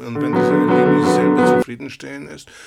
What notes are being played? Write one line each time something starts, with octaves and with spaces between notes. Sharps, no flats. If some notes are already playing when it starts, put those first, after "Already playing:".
D3
F#3 B3
D3
F#3 B3
D3
F#3 B3
D3
F#3 B3